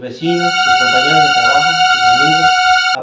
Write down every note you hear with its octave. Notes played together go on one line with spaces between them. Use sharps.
F#5 F6